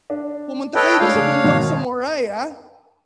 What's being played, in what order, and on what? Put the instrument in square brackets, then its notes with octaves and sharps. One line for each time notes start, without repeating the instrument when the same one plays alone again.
[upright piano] D4
[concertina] A4 B4 [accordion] C#5 D#5 G5
[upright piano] G#3 A3 [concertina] D4 [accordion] C#5 F5
[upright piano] C#3
G#1 B2 D#3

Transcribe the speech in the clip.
pumunta kayo dun sa bundok sa Moriah,